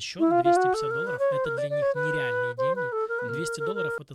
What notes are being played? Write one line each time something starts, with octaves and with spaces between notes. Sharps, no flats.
E4
F4
F4
F#4
A4
A#4
B4
C#5
C5
A#4
D5
D5
C#5
B4
C5
B4
A4
A#4
B4
A#4
A#4
A4
A#4